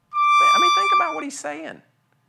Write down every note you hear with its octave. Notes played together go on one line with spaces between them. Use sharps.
D6